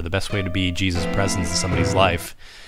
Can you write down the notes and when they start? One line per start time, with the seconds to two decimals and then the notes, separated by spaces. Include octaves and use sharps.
0.30 D5 D#5
0.95 F3 A3 B3 C4 E4 F5
1.72 D#2 G#2 C3 E3 F#3